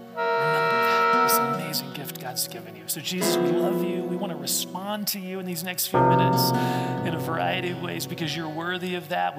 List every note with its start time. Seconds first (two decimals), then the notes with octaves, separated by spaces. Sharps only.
0.15 A#4 E5
3.21 F3 F#3 G#3 B3 E4 G#4
5.94 B1 C3 F3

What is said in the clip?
remember that, this amazing gift God's given you. So, Jesus, we love you. We want to respond to you in these next few minutes in a variety of ways because you're worthy of that.